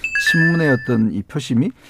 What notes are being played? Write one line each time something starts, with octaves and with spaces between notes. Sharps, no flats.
E7
G#6
A6